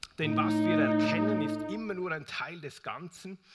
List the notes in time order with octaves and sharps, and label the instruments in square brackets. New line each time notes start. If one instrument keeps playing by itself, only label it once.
[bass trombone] A2 [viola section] D#4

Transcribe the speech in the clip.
denn was wir erkennen, ist immer nur ein Teil des Ganzen